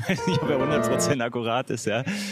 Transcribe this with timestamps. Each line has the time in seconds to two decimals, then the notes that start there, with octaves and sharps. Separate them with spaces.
0.18 A#4
0.32 B4
0.45 A#2 C5
0.60 A3 D5
0.70 E5
0.76 A#2 D#5
0.90 F3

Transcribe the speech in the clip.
Ich weiß nicht, ob er 100% akkurat ist, ja.